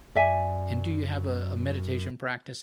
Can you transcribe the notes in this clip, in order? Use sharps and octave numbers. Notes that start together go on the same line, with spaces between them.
F#2 D5 E5 G#5